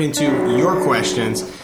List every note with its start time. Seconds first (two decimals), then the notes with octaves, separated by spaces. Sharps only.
0.17 D4
0.26 F#2 D3 F#3 C#4
0.49 D4
0.73 D4